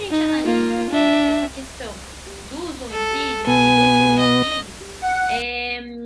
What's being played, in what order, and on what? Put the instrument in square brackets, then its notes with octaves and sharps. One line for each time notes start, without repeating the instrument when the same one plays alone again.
[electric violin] D#4
A#3 F4
D4 E5
[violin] A4
[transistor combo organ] B2 B3 [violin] G#5
[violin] D#5
[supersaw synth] F#5